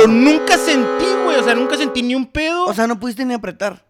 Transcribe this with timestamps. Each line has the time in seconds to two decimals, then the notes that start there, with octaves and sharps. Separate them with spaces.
0.09 C4 G#4 B4 C#5